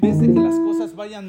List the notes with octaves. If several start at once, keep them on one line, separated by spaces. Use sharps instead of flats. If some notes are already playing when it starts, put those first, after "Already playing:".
G#3
D#3
A#3
F3
E4